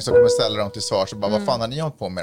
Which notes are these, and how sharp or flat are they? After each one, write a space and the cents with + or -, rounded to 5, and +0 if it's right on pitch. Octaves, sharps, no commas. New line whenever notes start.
B4 -25